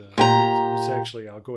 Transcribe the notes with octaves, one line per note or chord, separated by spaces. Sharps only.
A#2 G4 A#5